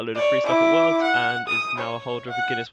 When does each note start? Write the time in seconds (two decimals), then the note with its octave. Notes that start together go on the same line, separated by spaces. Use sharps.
0.15 C#5 D5
0.46 E4 D6
1.02 F#5
1.48 D#6
1.78 C#5
2.30 F#5